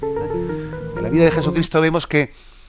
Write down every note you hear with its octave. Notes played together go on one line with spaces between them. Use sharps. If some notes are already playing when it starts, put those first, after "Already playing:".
C#3 A4
G1 A#4
F3 A4
D#3 A#4
A1
B4
A1
F3 A#4
E2
E2 A#4
B4
F3 C5